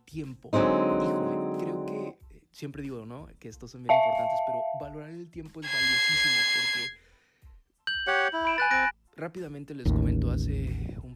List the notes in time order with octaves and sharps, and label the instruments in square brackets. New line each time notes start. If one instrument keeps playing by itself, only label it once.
[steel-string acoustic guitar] D3 F#3 G#3 C4 D#4
[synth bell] E5 F5 A5
[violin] G#6 C7
[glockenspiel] G6 F#7
[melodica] G4 C#5 F#5
E4
[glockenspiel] B5 D7 E7
[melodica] B4 [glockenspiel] G#5 F#6 A6
[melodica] C4 [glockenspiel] F#6 A#6 D7
[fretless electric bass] A1 D#2